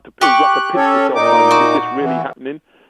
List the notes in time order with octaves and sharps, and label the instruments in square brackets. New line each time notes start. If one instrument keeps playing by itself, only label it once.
[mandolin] G4 C#6 [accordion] F#6
[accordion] C#4 A4 C#5
A#2 D#4 D6
[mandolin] F#4
[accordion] E3